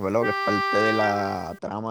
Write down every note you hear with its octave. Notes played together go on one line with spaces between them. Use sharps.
G4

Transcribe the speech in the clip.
¿verdad? Que es parte de la trama